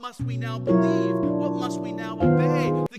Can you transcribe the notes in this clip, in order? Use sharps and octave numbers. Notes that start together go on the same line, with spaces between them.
B2 C#4
F#3 E4 F4 A#4 C#5
D4
D#3 B3 F4 C5 F5
G#4